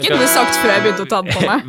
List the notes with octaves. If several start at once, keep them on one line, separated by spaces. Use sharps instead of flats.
F#3 E4 B4 C#5 E5 G#5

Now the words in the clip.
kunne du sagt før jeg begynte å ta den på meg.